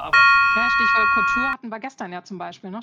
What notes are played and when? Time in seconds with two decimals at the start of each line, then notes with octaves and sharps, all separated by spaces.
0.13 C#6 F6 A#6 D#7